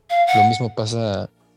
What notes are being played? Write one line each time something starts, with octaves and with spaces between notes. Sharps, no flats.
F5
F#5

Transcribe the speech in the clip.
Lo mismo pasa